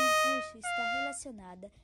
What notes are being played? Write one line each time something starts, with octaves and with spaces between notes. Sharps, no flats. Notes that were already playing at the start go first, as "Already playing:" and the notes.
Already playing: D#5
F5